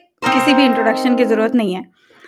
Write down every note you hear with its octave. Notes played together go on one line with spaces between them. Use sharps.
C4 D#4 A#4 C5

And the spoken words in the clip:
किसी भी इंट्रोडक्शन की ज़रूरत नहीं है।